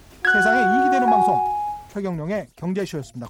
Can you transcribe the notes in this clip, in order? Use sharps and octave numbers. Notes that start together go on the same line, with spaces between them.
F#4 F#6 G#6
G#5